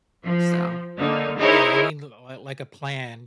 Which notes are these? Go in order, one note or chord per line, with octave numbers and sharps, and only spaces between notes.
F3
D3 A#3 D#4
D#4 E4 G#4 A#4 C5 C#5